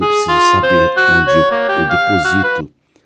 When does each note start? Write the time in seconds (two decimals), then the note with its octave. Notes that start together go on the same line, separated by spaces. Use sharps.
0.02 G#4
0.28 F4
0.63 C5
0.97 F#4
1.27 C#5
1.51 A#3
1.69 G4
1.90 F5
2.24 F#4
2.43 B4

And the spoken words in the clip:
eu preciso saber onde eu, eu deposito